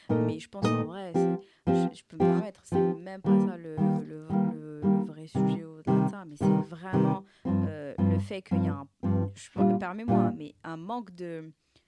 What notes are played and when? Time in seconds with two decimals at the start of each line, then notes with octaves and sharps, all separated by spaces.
0.09 A#2 A3 D#4 A#4 D#5
0.62 A#2 A3 D#4 A#4 D#5
1.14 F3 C4 G4
1.67 F3 C4 G4
2.20 F3 C4 G4
2.72 F3 C4 G4
3.24 D#3 G3 A#3
3.77 D#3 G3 A#3
4.29 D#3 G3 A#3
4.82 D#3 G3 A#3
5.35 C3 D#3 G3
5.87 C3 D#3 G3
6.41 C3 D#3 G3
6.93 C3 D#3 G3
7.45 G2 F3 C4
7.98 G2 F3 C4
8.51 G2 F3 C4
9.03 G2 F3 C4
9.56 A#2 G3 D4 F4
10.08 A#2 G3 D4 F4